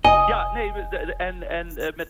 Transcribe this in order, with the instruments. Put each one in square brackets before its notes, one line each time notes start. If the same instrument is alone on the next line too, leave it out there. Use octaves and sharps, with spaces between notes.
[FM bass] F1 [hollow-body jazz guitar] D#5 [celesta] G#5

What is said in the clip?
ja, nee, en, en eh, met